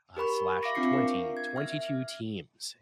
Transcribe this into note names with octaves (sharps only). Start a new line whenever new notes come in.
G4 A#4 B5 C#6
E5 F5 C#6 D6 A#6
C4 D4 F4 D6 C7 C#7
A#4
G#6
E5 F6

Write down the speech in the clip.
slash 2022 teams.